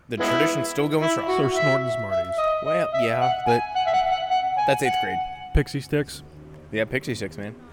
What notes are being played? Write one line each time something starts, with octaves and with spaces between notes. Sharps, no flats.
G#3 B3 E4
E4
F#4
E5
E5
D#5
D#5
E5
F#5
G#5
F#5
E5
F#5
F#5
F#5
G#5
F#5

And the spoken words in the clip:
The tradition's still going strong. So snorting Smarties. Well, yeah, but I did that that's eighth grade. Pixy Stix. Yeah, Pixy Stix, man.